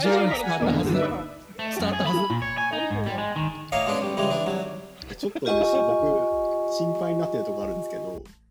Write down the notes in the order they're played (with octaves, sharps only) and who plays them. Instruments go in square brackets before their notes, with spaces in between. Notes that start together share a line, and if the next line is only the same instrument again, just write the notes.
[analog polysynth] F4 G#4 A#4 D5 F5
A#5 B6
F#5 G#5
E2 A#2 D3 G#3 A#3 B3
D2 G2 A#2 D3
D#4 B4 D5 E5
[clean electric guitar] A3
F#2
G#4
B5
A#2
C#5
G#5
D#4
G#2
G3
G#3
D#3
[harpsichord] A2 A#3 C#5 D#5 F5
B2 G#3 C#4 D4
B1 G3
C#3 E3 G3 G#3
E3 D4
C2 F#3
[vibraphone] F4 G4 D#5 G#5 C#6